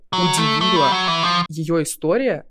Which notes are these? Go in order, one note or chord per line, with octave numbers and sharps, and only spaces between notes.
F#3
A3
A3
G3
F#3
E3
F3